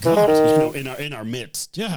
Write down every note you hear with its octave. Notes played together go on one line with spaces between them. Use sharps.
E3
G#3
D#3